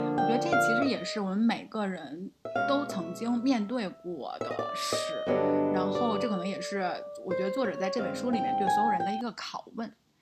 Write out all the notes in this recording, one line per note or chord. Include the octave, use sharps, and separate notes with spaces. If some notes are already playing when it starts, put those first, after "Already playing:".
Already playing: D3 F3 A#3 D4
G5
F5
E5
D#5
E5
B2 G#3 C#4 F5
E5
E5
D#5
D5
D#5
G2 D3 F#3 B3 D4
D5
C5
C#5
G2 D#3 G#3 C4 F5
G5
G#5
G5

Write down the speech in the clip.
我觉得这其实也是我们每个人都曾经面对过的事。然后这可能也是我觉得作者在这本书里面对所有人的一个拷问。